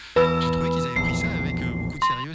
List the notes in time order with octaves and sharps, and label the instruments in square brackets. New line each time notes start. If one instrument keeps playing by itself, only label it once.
[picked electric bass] E2 [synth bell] B4 B5 E6
[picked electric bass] A#1 E2 [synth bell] C7
[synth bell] C6